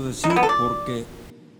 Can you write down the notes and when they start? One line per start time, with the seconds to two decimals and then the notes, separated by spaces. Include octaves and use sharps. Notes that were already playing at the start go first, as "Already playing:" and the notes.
0.24 D#4
0.30 E4
0.36 B3
0.43 A4
0.49 D5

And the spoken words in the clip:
decir, porque